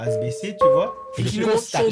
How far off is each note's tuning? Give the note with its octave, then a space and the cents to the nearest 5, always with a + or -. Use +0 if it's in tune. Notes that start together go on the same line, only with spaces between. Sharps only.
A4 +0 D#5 -20
C5 +0 C#6 -30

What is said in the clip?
à se baisser tu vois. Tu Et le qu'il constates.